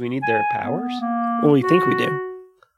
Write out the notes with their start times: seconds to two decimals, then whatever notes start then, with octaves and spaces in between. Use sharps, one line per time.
0.22 G#5
0.62 B3
1.00 A#3
1.60 F#4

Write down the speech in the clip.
we need their powers, well, we think we do.